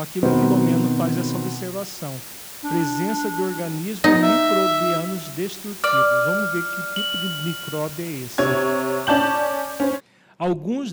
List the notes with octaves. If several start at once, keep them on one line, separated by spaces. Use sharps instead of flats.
B2 D#3 B3 C4
D4
B3 D#4
E5
D5 F6
F#7
C3 C#5 G#6
C#4 D5 A5 G6 F#7
C#4 C5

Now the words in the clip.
aquilo Filomeno faz essa observação presença de organismos microbianos destrutivos. Vamos ver que tipo de micróbio é esse. Alguns